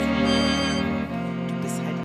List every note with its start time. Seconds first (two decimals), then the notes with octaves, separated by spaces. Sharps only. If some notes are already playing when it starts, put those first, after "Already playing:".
Already playing: D#2 D#3 G3 A#3 C#4
0.26 G6
1.10 C3 F3 A#3